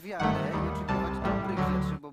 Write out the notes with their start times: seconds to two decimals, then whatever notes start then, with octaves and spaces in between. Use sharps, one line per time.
0.19 G1 G2 D#3 A3 F#5
0.53 D#2 D#3 G3
0.88 C2 C3 G3 A5
1.22 A1 A2 G3
1.57 D2 D3 F#3